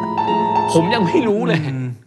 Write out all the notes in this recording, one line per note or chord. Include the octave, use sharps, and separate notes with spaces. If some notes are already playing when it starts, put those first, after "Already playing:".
Already playing: A2 F3 G#3 A#5 B5
A5
A2 F3 G#3 A#5
A5
A#5
B2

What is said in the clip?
ผมยังไม่รู้เลย